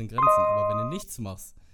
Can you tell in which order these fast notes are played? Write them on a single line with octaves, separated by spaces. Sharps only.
C6 D#6 D#5